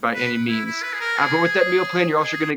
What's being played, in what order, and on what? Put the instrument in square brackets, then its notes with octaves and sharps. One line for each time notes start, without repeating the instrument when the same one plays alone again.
[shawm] B4
E4
E4
B4
G#4
A#4
G#4
G#4